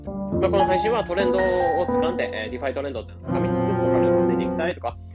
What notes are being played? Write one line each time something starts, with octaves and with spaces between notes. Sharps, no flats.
G3
F2
G#5
B3
A#6
G5
B3
A#2 F3 F#3 B3 C4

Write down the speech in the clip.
まあ、この配信はトレンドを掴んで、えー、 DeFi トレンドっていうのを掴みつつお金を稼いでいきたいとか、